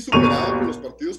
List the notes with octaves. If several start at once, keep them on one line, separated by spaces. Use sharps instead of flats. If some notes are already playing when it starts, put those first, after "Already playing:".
G1 D#2 B2 C#6 D#7 F7